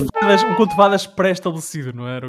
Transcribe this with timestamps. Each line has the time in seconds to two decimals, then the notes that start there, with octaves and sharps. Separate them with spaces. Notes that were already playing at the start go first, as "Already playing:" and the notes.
0.16 A4 G#5
0.32 A5
0.50 A#5
0.67 G#5
0.84 G5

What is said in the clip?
conto fadas, um conto de fadas pré-estabelecido, não era?